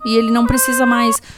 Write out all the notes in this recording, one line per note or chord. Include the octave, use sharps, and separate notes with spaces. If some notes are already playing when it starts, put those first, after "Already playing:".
Already playing: D#5
B4
C5
C#5